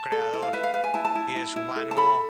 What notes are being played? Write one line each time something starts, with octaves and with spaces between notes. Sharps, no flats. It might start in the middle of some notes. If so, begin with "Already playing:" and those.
Already playing: A5
A4
E4
F5
B4 E5
F5
B4 F5
G#5
E4 A5
A5
E4
E4
E4
A4
A5
A4 B5